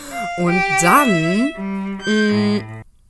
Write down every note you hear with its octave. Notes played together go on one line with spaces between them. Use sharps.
F5
G4
E5
G3
G6
A2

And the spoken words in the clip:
Und dann mh, mm,